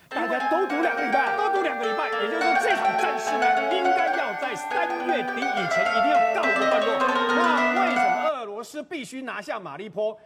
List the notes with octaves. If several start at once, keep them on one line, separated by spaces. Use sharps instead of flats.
C4 A5
C4 G#5
A#3 F#5
G5
A#3 F#5
G5
G4
D4
A4
A#3
F#4 F#5
G5
A3 G5
G5
A3 G#5
A3 G#5
F#5
C#4
F5
C#4 F#5
F#5
G5
D4 F#5
D4 G5
B3 G#5
G5
B3
G5
G4 G5
F#5
D4 F5
E5
A3 F5
A3 E5
C4 E5
D5
D#5
C4
C#5
B3 C5
A4
A#4
B3 A#4
B4
D4 E5
F5
D4 F5
F#5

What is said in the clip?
大家都赌两个礼拜，都赌两个礼拜，也就是说这场战事呢，应该要在三月底以前一定要告一个段落。那为什么俄罗斯必须拿下马利坡？